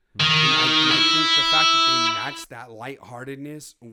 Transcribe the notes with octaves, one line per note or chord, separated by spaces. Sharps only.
D#3
E4